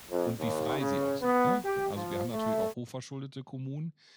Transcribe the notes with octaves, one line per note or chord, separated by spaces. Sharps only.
F2
D#2
C#3
B3
G4
F3
A3